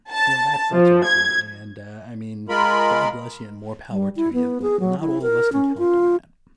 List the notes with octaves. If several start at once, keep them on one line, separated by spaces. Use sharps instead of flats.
A5
F3
G#6
G#3 F4 A#4 B5
G3
E4
B3
G#4
F#3
E4
A#4
C#4
F4